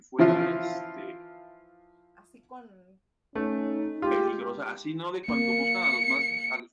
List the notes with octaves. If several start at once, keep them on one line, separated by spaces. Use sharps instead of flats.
E3 F3 E4 F4
A3 C#4 D#4
G#3 F4 G4
A#3 C#7